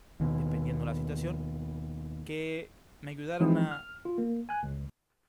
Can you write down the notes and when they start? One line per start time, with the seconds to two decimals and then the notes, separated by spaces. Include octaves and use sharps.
0.20 D#2 B2
3.40 E3 F3 G#3 C4 D#4 E4
3.71 F6
4.05 F4
4.18 A#3
4.49 G#5 F#6
4.63 C#2